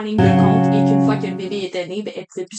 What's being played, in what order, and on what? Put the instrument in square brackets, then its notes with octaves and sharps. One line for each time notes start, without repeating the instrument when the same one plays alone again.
[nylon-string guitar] C#3 F#3